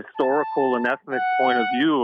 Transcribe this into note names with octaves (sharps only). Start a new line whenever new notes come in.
A5
F#5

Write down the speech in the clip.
historical and ethnic point of view